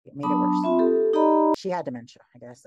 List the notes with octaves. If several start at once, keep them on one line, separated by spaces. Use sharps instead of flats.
F#3 B3 D4 A5 B5 D#6
C4 F4 E5 B5
G4 A4
D#4 G4 D5 D#5 A#5 B5